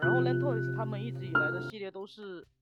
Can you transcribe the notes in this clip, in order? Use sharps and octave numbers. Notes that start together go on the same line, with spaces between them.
C3 F3 F#6
F6